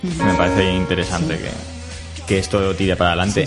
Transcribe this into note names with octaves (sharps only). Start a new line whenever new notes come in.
C#4 A#4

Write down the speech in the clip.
Me parece interesante que, que esto tire para adelante.